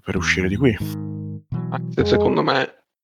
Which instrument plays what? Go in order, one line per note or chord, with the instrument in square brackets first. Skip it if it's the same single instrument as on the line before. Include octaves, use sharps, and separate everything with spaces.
[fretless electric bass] E2
G#2 D#3
B2 E3 F#3
[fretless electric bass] F2 [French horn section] G#3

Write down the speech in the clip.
per uscire di qui. secondo me